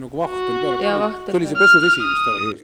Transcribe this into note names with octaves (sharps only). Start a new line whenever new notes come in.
F#4
F6
D#6